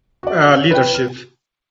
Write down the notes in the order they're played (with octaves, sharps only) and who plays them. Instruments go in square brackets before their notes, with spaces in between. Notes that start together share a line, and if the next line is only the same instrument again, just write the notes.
[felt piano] F#4 D5
C#5
[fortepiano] B4 G5
[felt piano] F6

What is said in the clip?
uh, leadership,